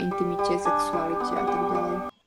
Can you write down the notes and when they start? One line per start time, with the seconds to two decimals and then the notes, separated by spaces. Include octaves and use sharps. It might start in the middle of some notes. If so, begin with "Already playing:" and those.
Already playing: G5
0.11 G3
0.39 G3
0.65 D4 G#5
0.93 G3
1.20 B3
1.37 F#5
1.47 G3 G5
1.75 G3